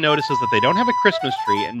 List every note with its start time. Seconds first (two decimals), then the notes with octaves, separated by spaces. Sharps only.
0.09 A5
0.20 A5
0.29 B5
1.11 E5
1.20 F#5
1.29 G5
1.37 A5
1.46 B5
1.56 A5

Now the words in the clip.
notices that they don't have a Christmas tree, and